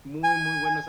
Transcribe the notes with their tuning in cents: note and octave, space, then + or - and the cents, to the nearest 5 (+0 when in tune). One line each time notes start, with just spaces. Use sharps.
G#5 -15